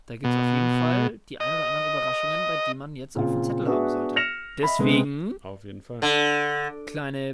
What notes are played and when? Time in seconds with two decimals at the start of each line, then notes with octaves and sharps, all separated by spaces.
0.24 B2
1.40 D#5
3.16 A#2 C#3 C4 F4
3.66 B3 D4 F#4 G#4 B4 E5
4.16 F6 A#6 C#7 E7 F7
4.63 D#5 E5 B5
4.79 C3 G#3 B3 C4
6.02 D3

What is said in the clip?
da gibt es auf jeden Fall die ein oder anderen Überraschungen, bei denen man jetzt auf dem Zettel haben sollte. Deswegen. Auf jeden Fall. Kleine